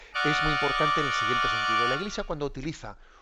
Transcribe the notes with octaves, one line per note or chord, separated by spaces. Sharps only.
D5 D#5 F#5 C#6 D6 F6